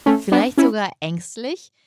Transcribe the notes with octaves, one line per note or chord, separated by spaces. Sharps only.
A3 C#4
B3 D4
C#4 E4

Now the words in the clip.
vielleicht sogar ängstlich.